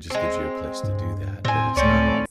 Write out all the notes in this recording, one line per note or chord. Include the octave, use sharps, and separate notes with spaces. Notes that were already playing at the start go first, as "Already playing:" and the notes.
G#3 C4
G2
A2 C4 G#5
C#2 A2 C4 C#4 D5